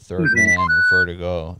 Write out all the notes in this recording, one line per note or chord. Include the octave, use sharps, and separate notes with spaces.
G6
B6
B6
C6
F#6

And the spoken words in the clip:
3rd Mhm. Man or Vertigo.